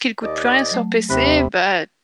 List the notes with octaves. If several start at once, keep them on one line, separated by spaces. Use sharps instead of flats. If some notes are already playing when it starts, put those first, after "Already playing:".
D#2 D5 D#5
F#3 A3
D#2 C3 B5 F#6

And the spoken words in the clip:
qu'il coûte plus rien sur PC. Bah,